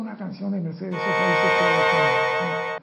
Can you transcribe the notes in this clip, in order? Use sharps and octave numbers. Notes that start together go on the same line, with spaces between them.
A#4 C5 D#5 F#5 A5 C#6